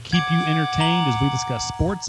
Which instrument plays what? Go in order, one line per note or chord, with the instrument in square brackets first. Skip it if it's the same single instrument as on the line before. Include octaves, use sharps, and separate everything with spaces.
[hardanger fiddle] F#5 D6 [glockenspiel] G#6 D7
[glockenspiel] A#5 F#7